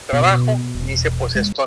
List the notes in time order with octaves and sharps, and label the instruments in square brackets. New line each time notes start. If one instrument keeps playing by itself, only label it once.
[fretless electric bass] B2
E1
G#3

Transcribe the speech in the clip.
trabajo dice, pues esto